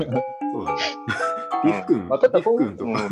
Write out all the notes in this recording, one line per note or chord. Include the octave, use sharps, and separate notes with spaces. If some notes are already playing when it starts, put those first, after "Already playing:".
C5 G#5
D4
G#4 B4 G#5 A5 D6
B4 E5 E6
E4 F#5 G5 C#6 D#6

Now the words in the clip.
そうだね。リフ君、まあ、ただリフ君とか。